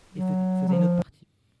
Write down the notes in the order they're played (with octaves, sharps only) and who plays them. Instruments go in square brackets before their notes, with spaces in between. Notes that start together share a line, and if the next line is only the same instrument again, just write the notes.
[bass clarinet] F#3
F#3
F3